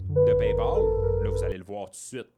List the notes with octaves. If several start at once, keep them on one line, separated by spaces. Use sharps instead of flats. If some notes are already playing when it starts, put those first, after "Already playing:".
Already playing: F#2
D3
B4
G#1
A#4
G#1
G#1 A4
F#2
A#4
G#1
B4